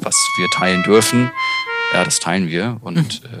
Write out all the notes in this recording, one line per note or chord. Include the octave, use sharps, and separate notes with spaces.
C#6
E5
E4
C6
A#4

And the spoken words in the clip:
was wir teilen dürfen, ja, das teilen wir und mhm.